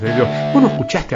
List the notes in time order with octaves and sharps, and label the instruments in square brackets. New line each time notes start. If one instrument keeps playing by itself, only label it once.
[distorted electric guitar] D2 [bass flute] E5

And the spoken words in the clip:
de Dios. ¿Vos no escuchaste